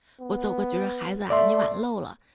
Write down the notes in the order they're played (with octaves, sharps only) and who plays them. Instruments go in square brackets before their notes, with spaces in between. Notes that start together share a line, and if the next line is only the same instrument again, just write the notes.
[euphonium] B3
[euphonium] A3 [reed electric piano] D5 E5 C6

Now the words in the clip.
我走过去说：“孩子啊，你碗漏了。”